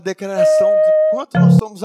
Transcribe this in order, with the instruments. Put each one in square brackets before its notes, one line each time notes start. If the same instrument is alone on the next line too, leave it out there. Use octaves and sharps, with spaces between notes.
[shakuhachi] D#5
[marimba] C#3 F3